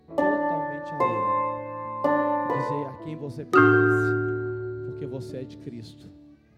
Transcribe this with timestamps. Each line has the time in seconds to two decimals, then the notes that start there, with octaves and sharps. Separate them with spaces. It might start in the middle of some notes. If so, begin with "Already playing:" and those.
0.18 D4
1.00 C5
2.04 D4
2.50 B4
3.53 A2 D4 F#4 D#6 F6 G6